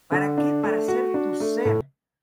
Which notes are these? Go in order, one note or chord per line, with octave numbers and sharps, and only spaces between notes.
D3
D4
A3
F#4
D4
A3
A2